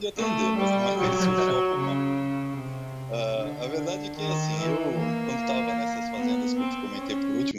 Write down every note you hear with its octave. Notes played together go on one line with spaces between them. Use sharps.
A3
G3
F#3
C#3
C3
D3
D#3
E3
A#3
B3
C4
C#4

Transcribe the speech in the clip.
de atender, mas não é esse o foco mais. Uh, a verdade é que assim, eu, quando estava nessas fazendas que eu te comentei por último,